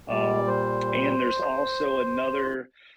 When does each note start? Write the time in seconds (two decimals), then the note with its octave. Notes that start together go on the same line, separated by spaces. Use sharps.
0.08 A#2 G3 D5
0.47 C5